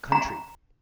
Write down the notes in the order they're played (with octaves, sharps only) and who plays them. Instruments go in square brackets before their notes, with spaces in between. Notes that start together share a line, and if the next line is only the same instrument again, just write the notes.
[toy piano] A#5